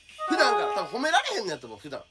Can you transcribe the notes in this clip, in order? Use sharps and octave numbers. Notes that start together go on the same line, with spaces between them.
D#5
F#4
G#4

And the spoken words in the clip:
普段から多分褒められへんのやと思う、普段。